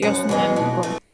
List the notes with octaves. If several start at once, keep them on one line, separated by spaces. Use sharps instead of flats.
F#2 F#5
E3 G#3 B3
B2
A3